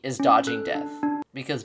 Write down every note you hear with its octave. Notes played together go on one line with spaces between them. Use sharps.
C#4
A4 F#6
D4
D4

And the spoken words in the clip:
is dodging death because